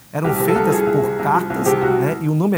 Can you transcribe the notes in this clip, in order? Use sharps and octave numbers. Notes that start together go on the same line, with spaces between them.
C2 G4
C3
A4
C2
F3 G#4
C2
C3
C2
F3
C2
C3 G4
C2 F#4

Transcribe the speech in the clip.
eram feitas por cartas, né? e o nome